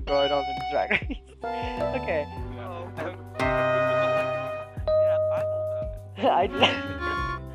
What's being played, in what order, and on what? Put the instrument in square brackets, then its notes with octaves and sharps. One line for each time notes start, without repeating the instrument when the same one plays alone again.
[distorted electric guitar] F#5
[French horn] B3 [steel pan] A#4 F5 [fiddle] A5
[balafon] D5 [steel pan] E5
[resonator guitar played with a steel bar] C3 [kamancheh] D#5
[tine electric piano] D#5
[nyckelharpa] C#4
F4 C#6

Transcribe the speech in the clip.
going on in Drag Race. okay, Yeah. And, and Brooklyn was like, yeah, I know that. I did.